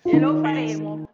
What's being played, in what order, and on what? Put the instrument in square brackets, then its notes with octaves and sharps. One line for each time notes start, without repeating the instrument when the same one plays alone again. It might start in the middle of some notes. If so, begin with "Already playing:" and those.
[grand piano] F4
D#3 D#4